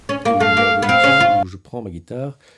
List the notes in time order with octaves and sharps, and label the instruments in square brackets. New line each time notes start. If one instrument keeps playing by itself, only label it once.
[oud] C#4
A#3
[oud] A3 [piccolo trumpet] F5
[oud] A#3
B3
[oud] C4 [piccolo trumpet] F5
[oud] C#4
F4